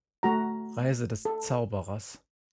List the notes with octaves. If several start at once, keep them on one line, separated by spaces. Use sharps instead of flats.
A3 F#4 A#5
A4